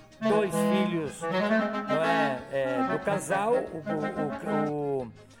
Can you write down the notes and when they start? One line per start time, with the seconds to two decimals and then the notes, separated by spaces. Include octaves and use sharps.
0.22 A3
0.31 E3 G#3
0.51 E3 G#3
1.20 E3
1.31 F#3
1.40 G#3
1.49 A3
1.58 G#3 C4
1.73 G#3 C4
1.87 G#3 C4
2.02 A3 C#4
2.65 C#4
2.76 C4
2.88 F#3 A3
3.08 D#3 F#3
3.30 C#3 E3
3.51 D#3 F#3
3.87 G#3 C4
4.01 G#3 C4
4.16 G#3 C4
4.30 A3 C#4
4.44 G#3 C4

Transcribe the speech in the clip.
dois filhos não é, é do casal, o, o, o,